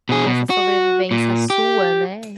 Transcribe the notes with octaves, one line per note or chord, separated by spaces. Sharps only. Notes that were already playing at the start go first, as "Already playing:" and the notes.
B2 G#4
B2
F#4
A#2
G4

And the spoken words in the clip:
nessa sobrevivência sua, né?